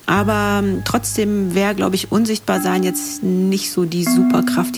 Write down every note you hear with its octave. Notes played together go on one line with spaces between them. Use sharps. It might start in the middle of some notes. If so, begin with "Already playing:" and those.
G#1 G#2 G#5 G#6
D4
B3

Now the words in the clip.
Aber ähm, trotzdem wäre, glaube ich, unsichtbar sein jetzt nicht so die Superkraft,